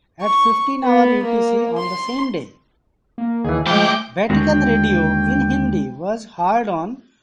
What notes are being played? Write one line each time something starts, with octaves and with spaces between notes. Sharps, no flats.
C#6
B3
A#3
C6
A#3
D#2 E3 G#4
F3 G#3 A3 E5 G5 C6 D6
D#2 D3 G#3 F#4 G5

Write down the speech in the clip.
at 15 hour UTC on the same day. Vatican Radio in Hindi was heard on